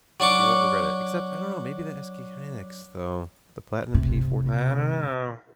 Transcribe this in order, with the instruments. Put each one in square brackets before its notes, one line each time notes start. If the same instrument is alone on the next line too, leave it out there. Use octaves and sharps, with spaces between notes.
[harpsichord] F#3 D4 C#6 D6
[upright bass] C3